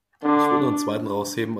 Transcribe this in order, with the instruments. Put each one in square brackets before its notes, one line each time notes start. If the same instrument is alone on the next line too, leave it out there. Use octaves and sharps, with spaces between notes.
[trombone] D3 [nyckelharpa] D4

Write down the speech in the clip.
Ich würde noch einen zweiten rausheben.